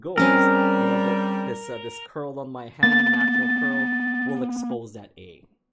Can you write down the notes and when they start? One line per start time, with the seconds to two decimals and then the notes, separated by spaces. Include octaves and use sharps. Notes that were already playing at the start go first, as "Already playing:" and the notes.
0.18 G3 C4 C#4 G#4 A#4
2.83 A#3 B3 A6